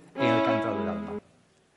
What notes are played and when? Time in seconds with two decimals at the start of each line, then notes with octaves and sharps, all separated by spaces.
0.18 C#4 E4
0.70 G#3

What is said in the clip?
en el que ha entrado el alma.